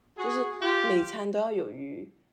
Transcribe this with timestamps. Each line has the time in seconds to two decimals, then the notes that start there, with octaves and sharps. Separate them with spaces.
0.18 F#4 G#4
0.62 F4 G4